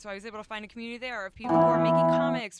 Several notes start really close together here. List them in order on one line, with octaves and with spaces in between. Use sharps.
B3 E3 E4